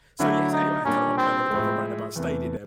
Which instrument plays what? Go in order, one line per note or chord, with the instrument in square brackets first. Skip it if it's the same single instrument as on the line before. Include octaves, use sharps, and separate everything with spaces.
[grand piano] D3 F#3 A3 D4 F#4 [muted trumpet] E4
[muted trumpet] D#4
[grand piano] A#2 G3 A#3 D4 [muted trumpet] C#4
[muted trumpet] C4
[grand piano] A2 F3 G#3
E2 C3 E3 A3